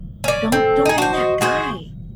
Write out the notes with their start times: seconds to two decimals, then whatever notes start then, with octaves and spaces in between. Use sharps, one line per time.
0.24 C#4 D5
0.52 C4 A4
0.86 D#4 G#4
0.98 D4 F#4 C5
1.13 D#5
1.41 F#4 G#4 C5